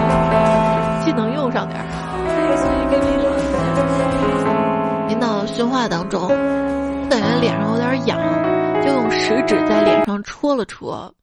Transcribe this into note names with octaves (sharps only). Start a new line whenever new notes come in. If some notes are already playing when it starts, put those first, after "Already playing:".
Already playing: E2 C3 E3 A3
C4
A3
A3
A3
F#4
E4
D#4
C#4
C4
C#4
C#4
G#2 E3 C4
C#4
C4
G#3
A3
C#4
A2 E3
E4
D#4
E4
F#4
G#4
F#4
E4
D#4
E4
G#4